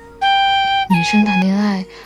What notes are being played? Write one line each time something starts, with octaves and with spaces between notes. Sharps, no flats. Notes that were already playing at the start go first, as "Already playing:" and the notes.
G5
A#5
G#5
G#5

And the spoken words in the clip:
女生谈恋爱